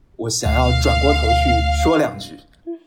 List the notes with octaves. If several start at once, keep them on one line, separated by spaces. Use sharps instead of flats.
D2 F5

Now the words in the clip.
我想要转过头去说两句。